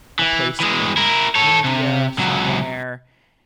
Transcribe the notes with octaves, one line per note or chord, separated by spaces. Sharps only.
E3
E3 G#3
E4 A#4
A4 C#5
C3
C#2 F#3